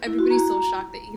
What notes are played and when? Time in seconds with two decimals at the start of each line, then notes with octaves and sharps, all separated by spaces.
0.07 E4
0.19 F#4
0.30 A#5